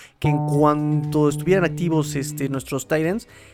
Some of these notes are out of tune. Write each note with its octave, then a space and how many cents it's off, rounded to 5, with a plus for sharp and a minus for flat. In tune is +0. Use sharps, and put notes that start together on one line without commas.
D3 +30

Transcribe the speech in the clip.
que en cuanto estuvieran activos este, nuestros Titans,